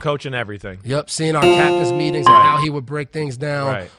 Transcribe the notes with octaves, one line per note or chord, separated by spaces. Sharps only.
F3
C6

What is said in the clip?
coaching everything. Yep, seeing our captains' meetings and how he would break things down Right.